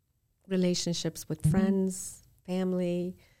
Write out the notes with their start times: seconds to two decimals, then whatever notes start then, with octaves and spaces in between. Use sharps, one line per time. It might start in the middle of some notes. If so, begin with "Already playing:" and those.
1.45 D#3
1.51 F3
1.57 G#3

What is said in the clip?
relationships with friends, family,